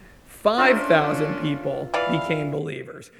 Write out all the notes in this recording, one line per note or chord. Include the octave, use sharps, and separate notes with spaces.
C#4 D4 F4 A#4 E5
E3 D5 F5 B5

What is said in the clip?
5,000 people became believers.